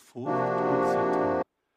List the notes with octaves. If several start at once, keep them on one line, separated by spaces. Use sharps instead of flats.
C3 F3 A#3 D4 F#4